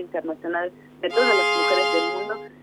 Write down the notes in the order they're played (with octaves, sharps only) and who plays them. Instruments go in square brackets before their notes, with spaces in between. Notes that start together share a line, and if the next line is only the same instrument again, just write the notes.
[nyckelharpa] G#4 [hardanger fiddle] F5 C6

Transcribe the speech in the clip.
internacional de todas las mujeres del mundo